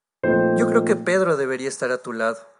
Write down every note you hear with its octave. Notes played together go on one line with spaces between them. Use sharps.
A#2 F3 A3 C4 D#4 C5